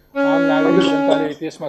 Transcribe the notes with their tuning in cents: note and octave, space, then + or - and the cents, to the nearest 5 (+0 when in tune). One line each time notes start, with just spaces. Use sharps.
C#4 +15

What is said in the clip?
आम नागरिक जनताले त्यसमा